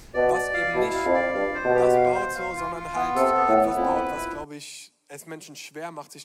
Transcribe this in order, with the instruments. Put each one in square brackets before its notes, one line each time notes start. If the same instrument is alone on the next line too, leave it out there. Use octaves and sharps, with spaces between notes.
[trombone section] B2 [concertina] D5
[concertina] D5
F5
[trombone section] B2 [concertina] E4
[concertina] F5
[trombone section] F2
[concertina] D5
[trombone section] G2 [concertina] F5
[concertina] C5
[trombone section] B2
[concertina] G4
F5
C5
F5
F4
F4
B3
[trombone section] C3 [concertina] A4
[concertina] B3
[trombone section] A2
[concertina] B3
[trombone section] F2 [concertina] E4
[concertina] B4
E4